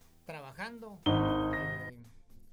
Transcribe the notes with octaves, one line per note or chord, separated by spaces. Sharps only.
G#1 D#4 G7
A#6